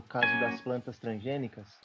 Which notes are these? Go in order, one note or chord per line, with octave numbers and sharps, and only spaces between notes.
F#3 A#3 C#4 G#5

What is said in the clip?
caso das plantas transgênicas?